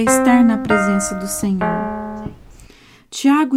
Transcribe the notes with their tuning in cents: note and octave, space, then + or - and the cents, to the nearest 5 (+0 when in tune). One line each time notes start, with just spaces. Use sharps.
C4 +0 C5 +0
D#4 -15 F5 +0
G#3 +45 G4 +0 C#5 +10